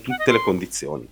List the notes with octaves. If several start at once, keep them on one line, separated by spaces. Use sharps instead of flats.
F#5
D#5
C6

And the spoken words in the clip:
tutte le condizioni,